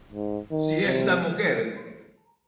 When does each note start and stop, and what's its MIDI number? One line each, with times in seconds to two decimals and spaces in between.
0.12 0.39 44
0.51 0.78 51
0.86 1.18 48